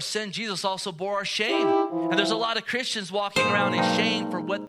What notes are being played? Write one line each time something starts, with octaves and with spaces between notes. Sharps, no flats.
D#4 E4 G4
E3 F3 E4
G#2 B2 F#3 A#3 C5
G2 D#4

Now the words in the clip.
sin. Jesus also bore our shame. And there's a lot of Christians walking around in shame for what